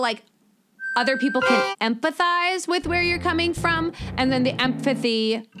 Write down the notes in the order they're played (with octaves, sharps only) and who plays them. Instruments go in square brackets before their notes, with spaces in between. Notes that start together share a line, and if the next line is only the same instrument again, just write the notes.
[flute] G6
[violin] G4 B5 [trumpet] C5 [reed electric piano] F6
[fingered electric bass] E1 F2
F2
C#2 A#2 D#3 F3
C2 F#2
A#2 D3 E3
D#3 A3 A#3 C#4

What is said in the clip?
like other people can empathize with where you're coming from, and then the empathy